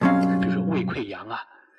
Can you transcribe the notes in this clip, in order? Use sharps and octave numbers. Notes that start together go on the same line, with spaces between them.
B1 G2 F#3 C4 C#4 F5